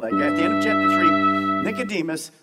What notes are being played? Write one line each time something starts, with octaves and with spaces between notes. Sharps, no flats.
G2 E5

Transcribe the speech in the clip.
that. At the end of chapter 3, Nicodemus